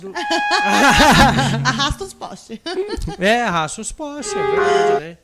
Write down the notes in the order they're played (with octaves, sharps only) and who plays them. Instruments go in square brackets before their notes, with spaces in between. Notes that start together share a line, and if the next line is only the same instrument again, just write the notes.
[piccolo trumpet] G#5
[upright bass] C#3 A#3
[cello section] G4 G#4
[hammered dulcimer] G#2 F4 F#4